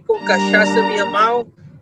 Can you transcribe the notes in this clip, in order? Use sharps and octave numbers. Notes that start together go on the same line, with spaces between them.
G3 A#3 D4 A#5